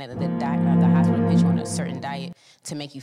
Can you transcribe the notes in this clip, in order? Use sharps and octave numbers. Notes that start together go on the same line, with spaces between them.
G#2 F3 A#3